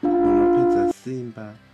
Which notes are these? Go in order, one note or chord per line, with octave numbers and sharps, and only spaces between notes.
D4 F4 F5